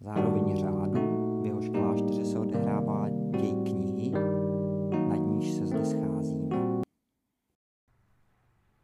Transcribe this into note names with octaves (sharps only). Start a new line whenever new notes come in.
G2 D#3 G3 D4 F#4
A#2 A3 D#4 F#4
A2 G3 A#3 D#4 G4
C3 D#3 G3 A#3
A2 G3 C4 F#4
G2 D#3 G3
D#3 F#3 A#3 D#4 F#4
D#3 A3 C4
A#2 G3 C4 F#4